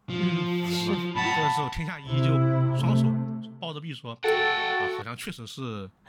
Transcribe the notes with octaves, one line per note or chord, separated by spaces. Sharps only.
F3
A#2 F#5 A5 B5
C3 E4
C3 A3
F#4 A4 F#5 G5 A5